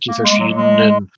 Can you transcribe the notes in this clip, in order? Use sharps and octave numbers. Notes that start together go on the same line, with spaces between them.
A#3
G#3
F#3
G#3